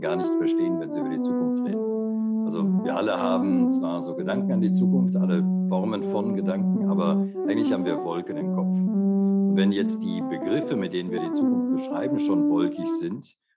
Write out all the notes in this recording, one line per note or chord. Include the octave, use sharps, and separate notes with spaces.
F#4
E4
D4
C4
B3
G3
A3
G3
F#3
A3
B3
C4
C4
B3
D4
C4
B3
C4
F#3
G3
F#3
F#3
G3
G3
G3
G3
F#3
A3
G3
G3
F#4
D4
D4
C4
C4
D4
F#4
F#4
D4
F#3
A3
G3
A3
A3
C4
E4
B3
A3
F#4
E4
D4
C4
B3
C4
D4
E4